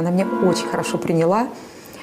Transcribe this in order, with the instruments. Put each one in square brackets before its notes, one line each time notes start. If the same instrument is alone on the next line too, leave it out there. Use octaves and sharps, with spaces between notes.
[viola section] A3 A#3 C#4 F4 A#4 B4